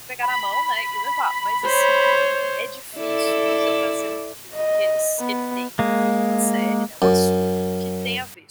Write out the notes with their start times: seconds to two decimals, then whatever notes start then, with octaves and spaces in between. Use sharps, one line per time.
0.22 B5
1.64 C5 C#5
2.97 E4 A4 D5
4.54 D#5
5.19 B3
5.79 G#3 A#3
7.02 F#2